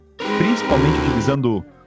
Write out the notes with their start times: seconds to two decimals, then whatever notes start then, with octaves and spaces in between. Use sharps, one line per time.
0.20 G#3 C4 D#4 G4 A#4 B4
0.70 D2 E4